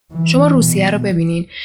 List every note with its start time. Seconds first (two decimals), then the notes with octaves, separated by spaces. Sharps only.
0.12 E3
0.55 B2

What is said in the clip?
شما روسیه رو ببینین.